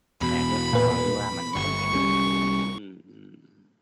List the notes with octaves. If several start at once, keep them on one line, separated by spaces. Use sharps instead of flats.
E2 B2 B5
A#2 B4
G1 C#6
C2 G3 C#4